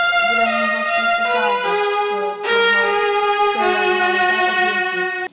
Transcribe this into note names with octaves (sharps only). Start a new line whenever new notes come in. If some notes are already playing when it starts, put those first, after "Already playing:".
Already playing: F5
D#5
F5
B4
G#4
A#4
G#4
F#4